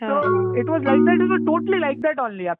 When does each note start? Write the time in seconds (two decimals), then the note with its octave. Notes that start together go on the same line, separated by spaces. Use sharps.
0.22 A2 F#4 C#6 F6
0.86 A#3 D#4 F#4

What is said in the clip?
so Uh-huh. it was like that it was totally like that only yeah.